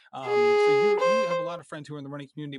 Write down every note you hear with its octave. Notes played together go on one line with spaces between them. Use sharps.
G#4
C5